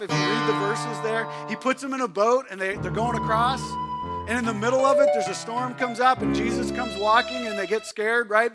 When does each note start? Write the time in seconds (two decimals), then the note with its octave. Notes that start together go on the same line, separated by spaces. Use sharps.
0.09 D3 A#3
2.72 D2 D#3
3.05 B5
4.02 F2
4.43 C3
4.64 A#4
4.79 D5
5.07 F#5
5.26 E3
5.57 C#3
5.80 F5
6.17 C#2
6.69 E5